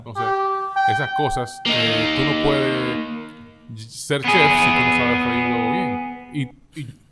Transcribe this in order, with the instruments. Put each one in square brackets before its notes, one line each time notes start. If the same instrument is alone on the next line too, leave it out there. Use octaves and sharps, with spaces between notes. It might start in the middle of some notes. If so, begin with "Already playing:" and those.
[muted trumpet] G4
G5
[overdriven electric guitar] A#3 D#4
B3 G#4